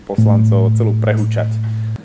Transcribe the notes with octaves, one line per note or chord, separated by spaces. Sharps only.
A2